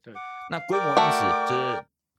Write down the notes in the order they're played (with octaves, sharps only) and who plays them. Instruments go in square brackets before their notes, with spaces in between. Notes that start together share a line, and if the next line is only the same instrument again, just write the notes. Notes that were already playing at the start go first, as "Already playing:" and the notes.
[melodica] F#5 D6
F5
[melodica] A#4 D5 G5 [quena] D6
[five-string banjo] A3 F#4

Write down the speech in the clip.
对。那规模因子就是